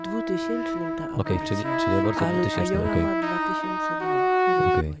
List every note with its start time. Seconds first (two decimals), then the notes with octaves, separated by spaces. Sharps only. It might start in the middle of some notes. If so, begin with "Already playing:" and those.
Already playing: E4
1.25 D#4
1.64 E4
2.04 D#4
2.83 E4
3.22 D#4
3.61 D#4
4.01 F#4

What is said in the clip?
2000 ta Okej, aborcja. czyli, czyli aborcja a, 2000, a Jola okej. ma 2002. Urodziła Okej.